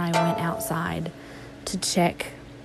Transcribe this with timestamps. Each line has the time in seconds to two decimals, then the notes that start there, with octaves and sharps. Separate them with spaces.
0.14 C#3 A3 D4 E5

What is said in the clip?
I went outside to check